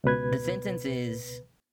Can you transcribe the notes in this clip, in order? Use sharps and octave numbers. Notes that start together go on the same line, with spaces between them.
C#2 B2 B4 G#6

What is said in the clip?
The sentence is